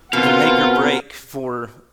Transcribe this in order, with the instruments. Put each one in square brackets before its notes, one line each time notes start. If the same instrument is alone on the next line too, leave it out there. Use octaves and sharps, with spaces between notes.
[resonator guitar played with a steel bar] B2 [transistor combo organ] C4 A#4 B4 [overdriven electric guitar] F4 F5 [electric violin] F#5